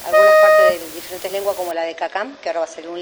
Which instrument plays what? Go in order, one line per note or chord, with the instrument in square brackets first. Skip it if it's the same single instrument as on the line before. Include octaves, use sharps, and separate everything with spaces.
[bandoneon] D#5